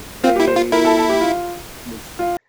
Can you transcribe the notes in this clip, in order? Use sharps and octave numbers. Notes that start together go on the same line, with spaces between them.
C4 F4
G4
E4
C5
F4
E4 A#4
A4
A4
G4
F4
F4